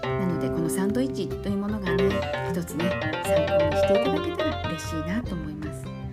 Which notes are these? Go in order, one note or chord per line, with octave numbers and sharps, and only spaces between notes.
C3
C3
C3
A#2
D3
C3
A#2
A#2
D#3
F3
G3
A3
G3
F3
G3
G3
A#3
G4
F4
D#4
F4
D#4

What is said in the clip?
なのでこのサンドイッチというものがね一つね参考にしていただけたら嬉しいなと思います。